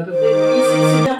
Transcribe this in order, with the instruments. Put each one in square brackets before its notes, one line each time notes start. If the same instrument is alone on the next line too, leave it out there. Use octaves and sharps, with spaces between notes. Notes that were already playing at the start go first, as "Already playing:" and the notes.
[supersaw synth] D#3 D6 [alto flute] C5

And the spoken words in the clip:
peu près. Oui, c'est bien